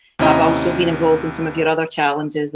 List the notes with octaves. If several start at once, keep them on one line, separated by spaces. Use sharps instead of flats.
D#2 C3 C#4 E4 D#5 A#5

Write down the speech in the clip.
have also been involved in some of your other challenges.